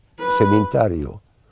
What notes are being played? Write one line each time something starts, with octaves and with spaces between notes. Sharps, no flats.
B4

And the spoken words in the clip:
cementerio